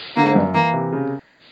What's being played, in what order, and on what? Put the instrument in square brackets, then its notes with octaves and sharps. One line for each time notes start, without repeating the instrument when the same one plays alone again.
[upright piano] D3 [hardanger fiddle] A#3
[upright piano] F#2
[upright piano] E3 [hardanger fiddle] A#3
[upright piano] C3
C#3